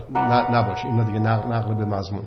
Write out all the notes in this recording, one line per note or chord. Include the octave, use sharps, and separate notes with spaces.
B4 D5 F#5 A#5